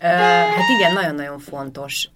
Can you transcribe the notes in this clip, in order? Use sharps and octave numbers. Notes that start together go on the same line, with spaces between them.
G#4
A#5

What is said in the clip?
Hát igen, nagyon-nagyon fontos.